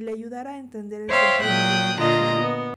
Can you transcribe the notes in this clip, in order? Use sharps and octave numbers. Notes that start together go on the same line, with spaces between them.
C5 C#5 E5 F5 G5 C6
A#2 F#3 G5 D#6 F#6
A#2 D3 F4 D#5 A#5
B3